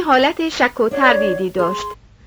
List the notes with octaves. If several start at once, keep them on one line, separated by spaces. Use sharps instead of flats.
D4 C#5 D5 F#5
G#4 C6